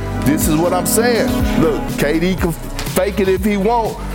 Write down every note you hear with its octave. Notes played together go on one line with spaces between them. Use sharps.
A1 G#3 B3 C#4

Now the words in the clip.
This is what I'm saying. Look, KD can fake it if he want,